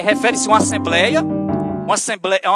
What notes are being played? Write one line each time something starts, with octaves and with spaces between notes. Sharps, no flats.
C4
C4
G2
C4
G3
D#3
G3
D2
D2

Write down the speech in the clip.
refere-se a uma assembleia, uma assembleia,